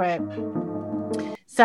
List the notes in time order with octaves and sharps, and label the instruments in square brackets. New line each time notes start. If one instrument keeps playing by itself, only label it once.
[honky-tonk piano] G#2
A3
F3
G#2
G#2
A3